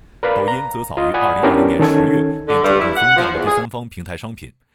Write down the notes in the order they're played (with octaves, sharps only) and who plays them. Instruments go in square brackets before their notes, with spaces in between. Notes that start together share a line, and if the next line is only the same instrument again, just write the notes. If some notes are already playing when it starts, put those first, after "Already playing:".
[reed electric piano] A#4 B4 D5 F5 B5
A#5
F4 D#5
D5 F#5 G#5 B5 D#6
B3 C#4 D4 E4 G4 A#4
D#3 C#4 A4 G#6
[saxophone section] D3
G2
E4
F#5
F3
E2
G#4